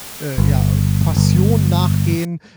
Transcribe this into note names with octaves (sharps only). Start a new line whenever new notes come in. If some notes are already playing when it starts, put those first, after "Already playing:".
G1
G1